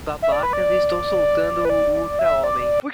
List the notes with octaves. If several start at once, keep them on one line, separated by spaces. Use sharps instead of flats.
E5
D5
B4
D5
B4
D5
E5
D5